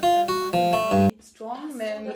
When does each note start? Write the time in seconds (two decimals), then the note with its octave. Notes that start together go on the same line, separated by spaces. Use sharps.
0.03 F4
0.28 F#4
0.53 F3
0.73 A3
0.91 G2